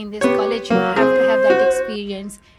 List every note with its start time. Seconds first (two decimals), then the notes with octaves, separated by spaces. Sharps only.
0.21 B3 G4 C#5
0.70 F#3 A#3
0.96 C4 G#4 C5
1.50 F#4